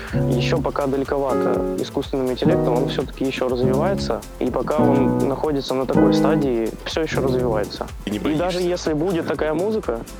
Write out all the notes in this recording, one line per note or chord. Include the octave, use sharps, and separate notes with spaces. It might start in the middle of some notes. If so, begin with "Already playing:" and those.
C#2 C#3 B3
F#3 C#4 G#4
D#3 B3 F#4 D#5
C#2 C#3 G#3
B2 F#3 B3 D#4
D#3 G#3 D#4 B4
C#2 B2 F#3